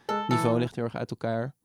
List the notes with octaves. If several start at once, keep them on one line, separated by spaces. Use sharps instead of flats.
G#3 A4
E3 A4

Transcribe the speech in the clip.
niveau ligt heel erg uit elkaar.